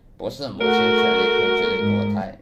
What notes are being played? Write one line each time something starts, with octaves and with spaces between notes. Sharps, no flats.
A3 F#4 A#4
G#2